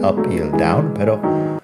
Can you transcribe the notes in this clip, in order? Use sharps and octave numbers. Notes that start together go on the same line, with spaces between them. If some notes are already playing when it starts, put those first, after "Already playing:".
Already playing: G#3 B3
F#3 A3
E3 G#3
D#3 F#3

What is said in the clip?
up y el down, pero